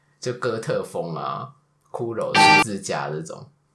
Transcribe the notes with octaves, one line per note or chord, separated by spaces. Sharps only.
D#3 G4 G5 A5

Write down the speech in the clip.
就哥特风啊、骷髅十字架这种，